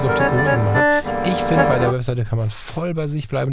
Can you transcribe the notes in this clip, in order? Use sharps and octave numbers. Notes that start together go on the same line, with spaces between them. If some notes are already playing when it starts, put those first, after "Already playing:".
Already playing: E2 D3 G3
A#4
C#4 C#5
D5
C#4 C#5
D4 D5
E2 D3 G3 A#3
C#4 C#5
A#3 A#4
F4
G3 G4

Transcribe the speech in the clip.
so auf dicke Hose gemacht hat. Ich finde, bei der Webseite kann man voll bei sich bleiben.